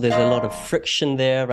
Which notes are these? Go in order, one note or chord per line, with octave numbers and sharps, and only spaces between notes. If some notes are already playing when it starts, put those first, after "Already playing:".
F2 A#2 G#3 D#5 F5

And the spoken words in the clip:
There's a lot of friction there.